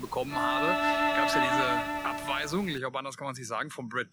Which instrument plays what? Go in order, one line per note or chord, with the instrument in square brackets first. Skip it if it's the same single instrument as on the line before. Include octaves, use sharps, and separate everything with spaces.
[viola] D4 E5